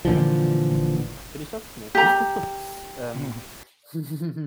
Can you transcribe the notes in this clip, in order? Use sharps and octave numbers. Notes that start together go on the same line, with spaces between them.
A#2 D3 E3 F3
G4 A#5